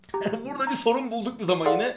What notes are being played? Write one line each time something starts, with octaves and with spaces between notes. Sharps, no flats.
G4 A#5
A#5
G#4 A4 D5 F5 F#5 C6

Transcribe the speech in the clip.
Burada bir sorun bulduk bir zaman yine.